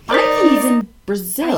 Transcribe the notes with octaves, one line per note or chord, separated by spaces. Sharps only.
D#4 A#4 C5 D5 B6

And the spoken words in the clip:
I think he's, in Brazil.